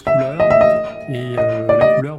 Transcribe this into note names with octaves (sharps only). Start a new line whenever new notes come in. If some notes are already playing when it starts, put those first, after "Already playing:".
E5
D#5
E5
D#5
D#5
D5
D#5